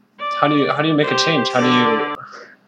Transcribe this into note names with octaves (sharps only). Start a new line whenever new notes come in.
D5
G4 C5
D3 D5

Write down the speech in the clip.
how do you how do you make a change how do you